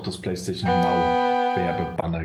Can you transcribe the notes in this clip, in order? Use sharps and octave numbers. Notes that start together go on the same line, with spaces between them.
B3 G5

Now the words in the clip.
das PlayStation Now Werbebanner